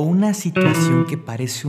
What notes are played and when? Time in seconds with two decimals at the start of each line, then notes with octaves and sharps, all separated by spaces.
0.56 F#3
0.65 D#3
0.75 E3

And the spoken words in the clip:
una situación que parece